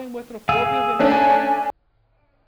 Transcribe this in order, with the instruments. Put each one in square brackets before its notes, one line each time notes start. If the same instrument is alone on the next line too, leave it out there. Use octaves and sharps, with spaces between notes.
[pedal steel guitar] G#4 F5 E6
[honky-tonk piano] A3 C#4 D4
[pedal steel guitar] G#5